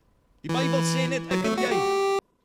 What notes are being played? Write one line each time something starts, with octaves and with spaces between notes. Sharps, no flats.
E3
F#3
A3
F#4
G4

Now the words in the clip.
Die Bybel sê net ek en jy